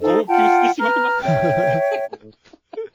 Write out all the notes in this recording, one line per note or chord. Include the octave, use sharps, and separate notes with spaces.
D#4 A4 C5
F4 F#5 G5 A5
B4 A#5 F6
C#5 E5 G5